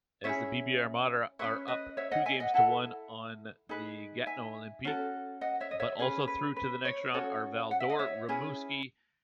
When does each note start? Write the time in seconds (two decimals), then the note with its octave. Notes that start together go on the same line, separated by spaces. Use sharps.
0.24 C#4 E4 G#4 C#5 E5
1.39 C#4 G#4 B4 C#5 E5
1.68 B4 D#5
1.97 C#5 E5
2.11 D#5 F#5
2.26 E5 G#5
2.40 D#5 F#5
2.54 E4 A4 F#5 A5
3.69 D#4 G#4 B4
4.27 E5 G#5
4.85 C#4 F#4 A4
5.41 D#5 F#5
5.60 C#5 E5
5.71 D#5
5.80 C#5 E5
5.99 C#4 G#4 B4 C#5
6.28 B4
6.57 B4
6.85 C#5
7.14 C#4 F#4 A4 C#5
7.71 F#5
7.80 E5
7.90 D#5
7.99 C#5 E5
8.29 C#4 E4 G#4 B4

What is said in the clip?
as the BB Armada are up two games to one on the Gatineau Olympique. But also through to the next round are Val d'Or, Rimouski,